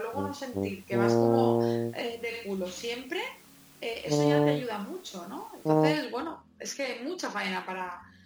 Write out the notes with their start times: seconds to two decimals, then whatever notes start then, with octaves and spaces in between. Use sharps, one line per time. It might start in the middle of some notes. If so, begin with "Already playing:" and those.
0.15 G2
0.55 G2
0.93 A#2
4.09 D3
5.66 D#3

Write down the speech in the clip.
luego no sentir que vas como eh, de culo siempre, eh, eso ya te ayuda mucho, ¿no? Entonces, bueno, es que hay mucha faena para,